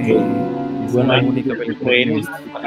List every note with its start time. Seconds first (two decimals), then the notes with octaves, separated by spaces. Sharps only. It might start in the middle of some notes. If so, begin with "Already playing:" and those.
Already playing: C#3
0.10 F#3 B3 F4 B4
0.39 C#3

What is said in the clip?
Eh, Bueno, hay única bueno,